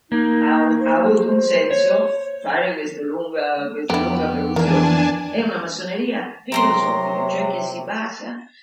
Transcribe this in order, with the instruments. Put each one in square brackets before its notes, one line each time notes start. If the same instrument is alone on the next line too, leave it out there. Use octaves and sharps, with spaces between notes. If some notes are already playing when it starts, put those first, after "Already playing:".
[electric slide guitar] A#3 [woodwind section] D#4
[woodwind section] C5
[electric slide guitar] C#5
[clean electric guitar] F2 B3 G4 [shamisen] D3 E4
[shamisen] D#3 A#3 [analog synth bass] E3 [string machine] D4 G#5 A5
[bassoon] C3 [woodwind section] F#3 [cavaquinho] A#4 A#5 C6